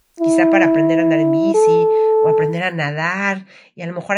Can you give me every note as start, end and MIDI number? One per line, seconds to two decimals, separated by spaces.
0.20 1.50 64
1.54 2.56 69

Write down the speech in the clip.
quizá para aprender a andar en bici o aprender a nadar, y a lo mejor